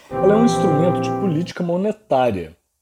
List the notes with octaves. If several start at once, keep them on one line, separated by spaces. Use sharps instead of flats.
A#1 E3 C4 G4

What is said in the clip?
Ela é um instrumento de política monetária.